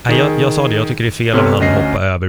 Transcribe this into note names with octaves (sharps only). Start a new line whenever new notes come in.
D#3 G#4
C3 B3 A4 C#5 C6 F6
D2 C#4 D#5 A#6 C7